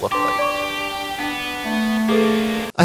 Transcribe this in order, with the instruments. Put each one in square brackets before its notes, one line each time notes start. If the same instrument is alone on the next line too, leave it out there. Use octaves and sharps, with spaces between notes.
[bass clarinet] D4 [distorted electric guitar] G4 [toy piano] B4 C6 D6
[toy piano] D5 C#6
[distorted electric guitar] B3 [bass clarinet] D4
[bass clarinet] A3
[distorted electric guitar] A#3 D4 [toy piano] G#4 A4 B4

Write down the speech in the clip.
look like? I